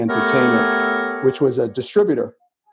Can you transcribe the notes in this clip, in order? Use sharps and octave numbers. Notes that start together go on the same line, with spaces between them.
A3 B3 G4 A4 A#4 C#5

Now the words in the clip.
Entertainment, which was a distributor